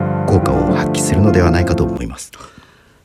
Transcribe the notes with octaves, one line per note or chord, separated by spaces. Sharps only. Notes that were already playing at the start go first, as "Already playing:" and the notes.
Already playing: G2 D3 F3 F4
G4
F4
D4
G2 D3 F3 A3
A3
F4
A2 F3 F4
C4
A3